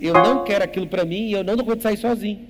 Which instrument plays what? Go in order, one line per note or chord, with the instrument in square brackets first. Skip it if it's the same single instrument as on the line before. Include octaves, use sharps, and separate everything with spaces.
[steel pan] F4 C#5 F#5 G#5 C6 D#6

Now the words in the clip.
Eu não quero aquilo para mim e eu não de sair sozinho.